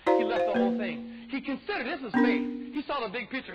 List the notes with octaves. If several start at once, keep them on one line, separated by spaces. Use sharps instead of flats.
E4 F#4 C5 D5 F5 A#5
C5 F5
A#3 B4
B3 C#4 D4 A#4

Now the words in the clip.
he left the whole thing. He considered, this is faith. He saw the big picture.